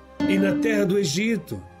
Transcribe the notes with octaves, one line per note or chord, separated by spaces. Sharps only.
D4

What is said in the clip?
E na terra do Egito,